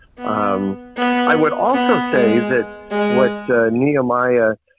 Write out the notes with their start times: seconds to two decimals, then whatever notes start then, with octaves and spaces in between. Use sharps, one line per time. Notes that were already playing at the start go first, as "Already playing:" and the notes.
0.18 B3
0.97 B3
1.74 B3
2.13 G#3
2.90 G#3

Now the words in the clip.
Um, I would also say that what uh, Nehemiah